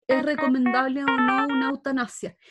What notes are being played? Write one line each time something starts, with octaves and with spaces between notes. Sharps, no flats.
D#4
D#4
F#4
A#4
A4
G4
A4
A#4